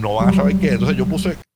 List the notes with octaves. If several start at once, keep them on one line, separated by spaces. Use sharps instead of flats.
D2 F#3 G3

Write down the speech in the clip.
no van a saber qué. Entonces yo puse